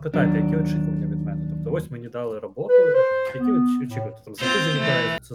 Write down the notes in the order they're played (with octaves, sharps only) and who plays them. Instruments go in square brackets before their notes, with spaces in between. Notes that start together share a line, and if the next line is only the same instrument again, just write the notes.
[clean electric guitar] D#2 F#3 D4
[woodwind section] B4
C5
B3
A2
[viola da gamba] C4 F4 C5
E3 A3